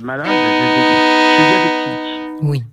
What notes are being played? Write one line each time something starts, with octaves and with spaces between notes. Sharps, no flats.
B3 D#4